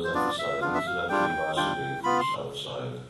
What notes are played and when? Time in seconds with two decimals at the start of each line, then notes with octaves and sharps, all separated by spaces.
0.04 C5
0.14 B3 D4 F4 D5
0.38 E5
0.61 B3 D4 F4 F5
0.74 E5
0.86 F5
1.09 G3 D4 F4 G5
1.56 G3 D4 F4 G5
2.04 B3 F4 B5
2.20 C6